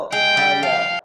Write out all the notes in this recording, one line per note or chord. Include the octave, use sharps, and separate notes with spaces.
G#3 G5
G3
F3 F5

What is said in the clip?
eh, ya